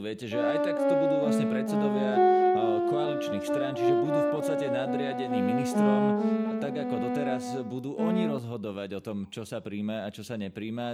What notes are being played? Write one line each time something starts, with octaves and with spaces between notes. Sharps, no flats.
D4
C#4
A3
G#3
F#4
F4
D4
D4
F4
D4
C#4
B3
B3
G#3
A3
B3
A3